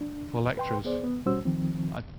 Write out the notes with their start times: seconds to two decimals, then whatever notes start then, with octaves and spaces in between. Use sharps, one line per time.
0.01 D4
0.58 B4 G5 C6
0.85 B3 G#4 C5 D5
1.04 B3
1.26 B2 G3 C#4 F#4 C5 E6
1.45 D#3 F3 C4